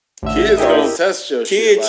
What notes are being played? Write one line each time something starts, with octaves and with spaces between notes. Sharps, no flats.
A1 D3 E5
E4 G4 G#4 A#4 D#5